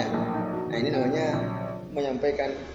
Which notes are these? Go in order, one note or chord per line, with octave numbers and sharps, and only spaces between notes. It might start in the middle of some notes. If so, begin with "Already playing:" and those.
Already playing: A2
F#3 A#3
A#1
A3
F#3 D#4
F3 F#3
D#3
A#2 C#3
C3
C#3 C4
A#2 C#3
F3
A#1
F#3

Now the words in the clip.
ya? Nah ini namanya menyampaikan